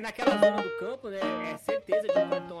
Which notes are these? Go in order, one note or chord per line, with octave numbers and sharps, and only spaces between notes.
A#4
C#4 C#5
G#3
D#5
A#4
F3 A#3 D#4
C#5
D#5
C#5
F3 C#4 D#5
C#5